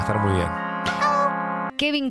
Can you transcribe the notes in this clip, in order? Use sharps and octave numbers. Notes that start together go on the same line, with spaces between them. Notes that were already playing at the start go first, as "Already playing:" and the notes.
Already playing: F3 G#3 C#4
B5
A#5
A5